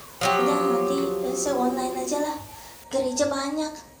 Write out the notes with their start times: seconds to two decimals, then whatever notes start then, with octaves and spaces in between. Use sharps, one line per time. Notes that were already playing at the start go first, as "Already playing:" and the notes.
0.21 F3 F#3 G4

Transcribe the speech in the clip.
Udah nanti eh, saya online aja lah. Gereja banyak